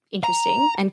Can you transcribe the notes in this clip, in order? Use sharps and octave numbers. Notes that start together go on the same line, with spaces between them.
A#5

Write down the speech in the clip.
interesting and